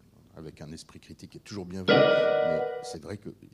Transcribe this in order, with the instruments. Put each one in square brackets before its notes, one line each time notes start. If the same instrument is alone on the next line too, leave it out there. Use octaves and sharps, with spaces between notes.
[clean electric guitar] A#4 B4 D5 D#5 F#5